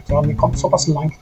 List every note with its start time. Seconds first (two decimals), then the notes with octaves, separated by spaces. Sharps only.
0.09 G2
0.24 A2
0.38 B2
0.53 C#3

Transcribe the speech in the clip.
aktørene. Vi kom såpass langt